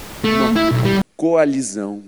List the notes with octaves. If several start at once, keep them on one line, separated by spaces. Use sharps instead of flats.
A3
E4
B1
G3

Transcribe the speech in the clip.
uma coalizão,